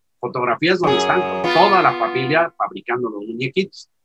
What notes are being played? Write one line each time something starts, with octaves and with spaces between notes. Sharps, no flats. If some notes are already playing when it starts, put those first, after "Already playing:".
F#2 G#4
B3 F4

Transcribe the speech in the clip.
fotografías donde están con toda la familia fabricando los muñequitos.